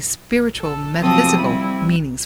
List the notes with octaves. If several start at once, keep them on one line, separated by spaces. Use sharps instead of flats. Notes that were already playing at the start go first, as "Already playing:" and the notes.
A4
C3 F3 F#3 C4 A4 D#6
G3 C4 E4